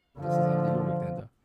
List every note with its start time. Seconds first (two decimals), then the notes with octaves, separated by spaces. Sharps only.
0.19 D3 F3